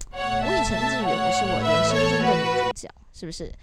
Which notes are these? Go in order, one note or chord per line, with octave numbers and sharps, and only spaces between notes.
B2 A3 C#5 F#5
E5 A5
E5 A5
C#5 F#5
A2 E3 A3
B4 E5
A4 C#5
F#4 B4